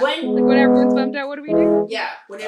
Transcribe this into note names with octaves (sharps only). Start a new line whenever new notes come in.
G#3 B3
E3 G#3